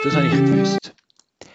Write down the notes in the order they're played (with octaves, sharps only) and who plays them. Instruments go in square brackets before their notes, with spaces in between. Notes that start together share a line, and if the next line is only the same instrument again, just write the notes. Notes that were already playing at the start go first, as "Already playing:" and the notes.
Already playing: [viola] A4
[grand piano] E3
[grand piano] C#3 [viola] G4
[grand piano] G3